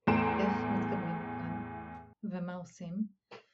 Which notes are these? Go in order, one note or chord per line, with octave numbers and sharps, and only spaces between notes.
E2 A2 A#5 C6 D7 E7